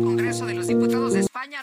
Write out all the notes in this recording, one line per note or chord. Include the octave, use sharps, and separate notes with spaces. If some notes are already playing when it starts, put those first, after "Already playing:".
Already playing: A#2
F4
A#3
G3